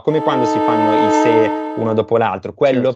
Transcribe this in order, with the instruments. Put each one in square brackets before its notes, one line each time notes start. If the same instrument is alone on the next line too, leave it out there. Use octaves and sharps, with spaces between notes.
[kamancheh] D#4 A4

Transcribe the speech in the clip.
Come quando si fanno i se uno dopo l'altro, quello certo.